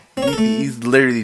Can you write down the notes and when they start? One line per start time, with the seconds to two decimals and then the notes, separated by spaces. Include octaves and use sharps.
0.17 C4
0.22 C#5
0.28 A#4
0.33 A4
0.38 A3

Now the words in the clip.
he, he's literally